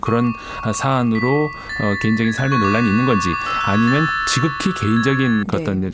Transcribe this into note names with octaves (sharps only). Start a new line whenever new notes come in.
C#6
D6
B6
A6
G#6
F#6
C#6
D6
D6
E6
F#6
G#6
A6
G#6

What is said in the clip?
그런 사안으로 어 개인적인 삶의 논란이 있는 건지 아니면 지극히 개인적인 그 어떤 네.